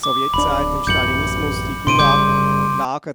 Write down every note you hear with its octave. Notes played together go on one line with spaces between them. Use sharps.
D6
D1 D4 B5
A1 F#2 G6 C#7 F#7
A2 C3 C6 D7 D#7
F#1 C#3 G3 D6 G6